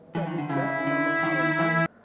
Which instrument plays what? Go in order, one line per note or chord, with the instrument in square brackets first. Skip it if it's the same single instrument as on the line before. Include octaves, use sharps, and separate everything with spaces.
[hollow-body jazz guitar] E3
D#3
D3
[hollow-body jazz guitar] C#3 [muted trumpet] E4
[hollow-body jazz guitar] D3
D#3
E3